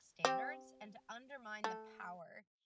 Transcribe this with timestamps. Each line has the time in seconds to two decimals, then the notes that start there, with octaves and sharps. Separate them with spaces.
0.25 C4 G4
1.64 A3